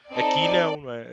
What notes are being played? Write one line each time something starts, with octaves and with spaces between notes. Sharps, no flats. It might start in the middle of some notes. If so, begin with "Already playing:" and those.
C4 D#4 A4 D5